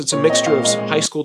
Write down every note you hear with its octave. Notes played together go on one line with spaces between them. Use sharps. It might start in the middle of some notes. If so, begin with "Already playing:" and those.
A#2 C#5
C4 D#5
A#2 F5
G#3 D#5
G#3